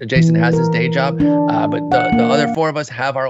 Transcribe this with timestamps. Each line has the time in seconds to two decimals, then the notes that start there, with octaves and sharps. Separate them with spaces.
0.16 E3
0.53 A#4
1.20 D4
1.92 F#5
2.12 A#3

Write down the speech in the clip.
Jason has his day job, uh, but the the other four of us have our